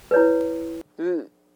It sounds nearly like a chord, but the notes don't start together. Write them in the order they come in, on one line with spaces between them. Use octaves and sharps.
B4 C#5 E4